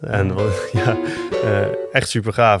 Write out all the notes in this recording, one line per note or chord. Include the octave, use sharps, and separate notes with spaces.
F#2 B2
A4 B4 C5 D5
B3 E4 F4 G#4 C#5 F#5
F4
F#4 G4 A4 B4 C#5 D5